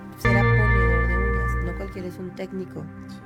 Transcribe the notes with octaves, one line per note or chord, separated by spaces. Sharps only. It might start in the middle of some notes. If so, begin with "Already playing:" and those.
A#1 A#2 A#4 D6 A6 C7